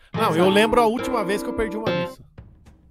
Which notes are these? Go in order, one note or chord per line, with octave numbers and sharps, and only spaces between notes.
A#2 E3 G#3 A4 A#4
D#2 C#3 D#4 A5
C4 D4 E4 A#4
F3 C4